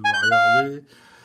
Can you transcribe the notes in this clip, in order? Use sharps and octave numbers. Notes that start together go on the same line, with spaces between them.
G#5
G6
F#6
F5